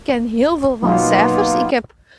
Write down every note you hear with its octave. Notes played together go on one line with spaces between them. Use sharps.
B1 A#3 B3 D#4 F4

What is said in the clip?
ken heel veel van cijfers. Ik heb